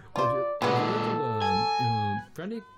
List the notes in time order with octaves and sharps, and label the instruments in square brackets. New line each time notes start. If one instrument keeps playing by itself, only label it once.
[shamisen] F4 C5 [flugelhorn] D5
[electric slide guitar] A#2 G#3 [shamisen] F#3 B3 [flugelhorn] A4
[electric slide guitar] G#5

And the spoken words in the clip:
我觉得，我觉得这个，嗯，Brandy